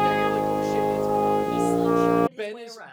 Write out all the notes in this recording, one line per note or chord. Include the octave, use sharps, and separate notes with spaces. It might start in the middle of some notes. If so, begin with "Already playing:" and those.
Already playing: G#1 G#2 D#3 G#4
G#4
G#4
A#1 A#2
A#3